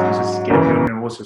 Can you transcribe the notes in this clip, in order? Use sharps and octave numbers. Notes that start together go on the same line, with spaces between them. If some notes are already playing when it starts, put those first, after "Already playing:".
Already playing: G#2 F#3 C#4
G#1 F#2 C#3 E3